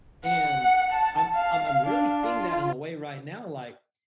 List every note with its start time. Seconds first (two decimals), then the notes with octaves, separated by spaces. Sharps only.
0.24 F#5
0.92 A5
1.34 F5
1.85 D4
2.25 F4